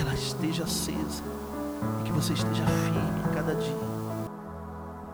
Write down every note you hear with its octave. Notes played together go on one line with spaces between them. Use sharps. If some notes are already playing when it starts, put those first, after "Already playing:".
Already playing: C3
G#3
F3
D2
D2
G#3
D4
A2
F3
A2
E3
G#1
E3
A3
A2
E4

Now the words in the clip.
ela esteja acesa e que você esteja firme a cada dia.